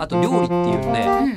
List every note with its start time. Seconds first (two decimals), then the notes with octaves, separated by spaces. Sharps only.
0.12 F3
0.30 F3
0.49 F3
0.67 C3
0.87 A#3
1.05 G4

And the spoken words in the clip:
あと料理っていうので、うん。